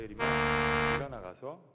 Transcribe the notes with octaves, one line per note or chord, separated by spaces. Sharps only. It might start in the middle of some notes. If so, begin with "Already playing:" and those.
D2 A#3